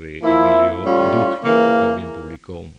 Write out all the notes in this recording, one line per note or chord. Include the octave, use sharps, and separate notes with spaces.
F3 A#3 E4
A2 G3 C#4 F4
C#3 E3 A#3